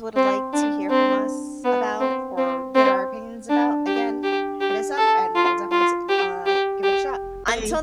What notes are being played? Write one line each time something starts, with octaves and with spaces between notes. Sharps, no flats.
C4
D4
C4
B3
C4
C4
C4
D4
G4
G4
G4
A4
F4
F4
G4
G4
G4